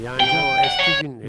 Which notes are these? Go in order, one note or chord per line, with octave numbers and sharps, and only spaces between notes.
G5
F#5
C#5